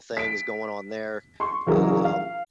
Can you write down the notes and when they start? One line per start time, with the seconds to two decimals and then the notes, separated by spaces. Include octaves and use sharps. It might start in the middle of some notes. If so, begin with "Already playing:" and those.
0.17 B6 D7
1.40 C6 C#6
1.66 A#1 C#3 E3 F#3 E4 A#4
2.05 F5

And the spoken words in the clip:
things going on there. Um,